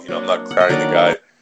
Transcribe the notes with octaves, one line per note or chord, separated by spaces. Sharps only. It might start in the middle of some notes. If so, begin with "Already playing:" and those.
Already playing: C4
F#3 A#3 D4
F#5
D#5
D#3 F#3 A#3 D4 A#4 D5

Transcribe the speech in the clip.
You know, I'm not crowning the guy